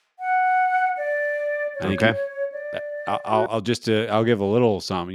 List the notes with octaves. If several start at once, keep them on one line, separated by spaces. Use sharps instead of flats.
F#5
D5
C#5
D5
F#4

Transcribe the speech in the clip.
I think he- Okay. I'll, I'll I'll just uh, I'll give a little something.